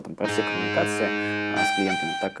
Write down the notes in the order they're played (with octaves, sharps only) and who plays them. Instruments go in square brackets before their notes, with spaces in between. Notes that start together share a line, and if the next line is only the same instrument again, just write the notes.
[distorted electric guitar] D#4 G#4
[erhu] G5
G5